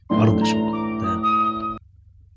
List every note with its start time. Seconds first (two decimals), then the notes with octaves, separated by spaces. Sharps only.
0.09 A1 A2 A3 D4 C6
0.41 A#5
0.73 D6
1.03 D#6
1.23 D#6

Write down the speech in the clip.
あるんでしょうか？ね。